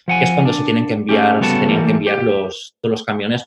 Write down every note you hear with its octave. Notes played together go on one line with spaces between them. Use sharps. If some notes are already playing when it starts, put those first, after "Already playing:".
F3 F#5 G#5
D4
A3 C#4 G4
C#3 G3 B3 F#4 A4 A5
E3 G3 A3 A#3
G4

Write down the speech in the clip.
que es cuando se tienen que enviar, se tenían que enviar los, todos los camiones